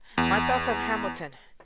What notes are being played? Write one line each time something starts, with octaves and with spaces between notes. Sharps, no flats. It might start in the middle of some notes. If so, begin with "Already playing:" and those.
E2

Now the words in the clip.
my thoughts on Hamilton.